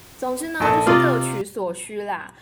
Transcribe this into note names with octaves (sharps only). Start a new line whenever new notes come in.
A#1 A4
C3 F4 D5 D#5